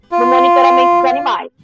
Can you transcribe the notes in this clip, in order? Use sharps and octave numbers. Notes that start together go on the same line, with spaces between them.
F4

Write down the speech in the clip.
no monitoramento dos animais.